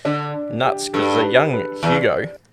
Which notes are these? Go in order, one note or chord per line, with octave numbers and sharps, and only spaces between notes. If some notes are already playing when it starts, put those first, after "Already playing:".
D3 D4
G4
G2 A4
B4
B4
E2 D5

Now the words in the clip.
nuts because a young Hugo